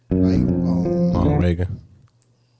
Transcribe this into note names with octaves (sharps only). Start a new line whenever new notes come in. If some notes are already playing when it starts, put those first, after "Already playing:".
F#2
B1
F2
F3
A1
D3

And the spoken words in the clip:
like, um, Ronald Reagan.